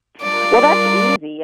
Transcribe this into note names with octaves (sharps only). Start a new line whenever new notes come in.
G3 D4 F4 A#4 D5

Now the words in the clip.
Well, that's easy.